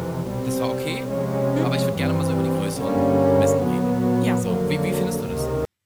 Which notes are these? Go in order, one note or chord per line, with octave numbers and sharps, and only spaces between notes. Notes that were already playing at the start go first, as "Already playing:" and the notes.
Already playing: F2 C3 E3
C2 B2 G3 C4
C3 F3 G#3 C#4
G2 E3 G3 C4
G2 D3 G3 A#3 C#4
A#2 F#3 B3
F2 D3 F#3 A#3
C#2 C3 D#3